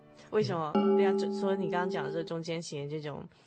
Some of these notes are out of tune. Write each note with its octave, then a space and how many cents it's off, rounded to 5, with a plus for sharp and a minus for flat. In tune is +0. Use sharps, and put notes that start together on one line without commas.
G#3 +0 G4 +0 G#5 +0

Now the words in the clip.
为什么？对啊，说你刚刚讲的这中间型的这种，